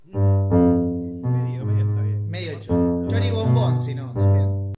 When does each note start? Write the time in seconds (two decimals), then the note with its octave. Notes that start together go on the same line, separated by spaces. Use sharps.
0.15 G2
0.51 F2
1.24 B2
1.61 G#2
2.70 F2
3.06 G2
3.44 B2
4.15 G2